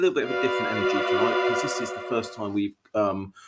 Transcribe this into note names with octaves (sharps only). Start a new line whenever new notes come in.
F#4 B4 D5 D#5 F5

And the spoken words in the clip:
little bit of a different energy tonight because this is the first time we've um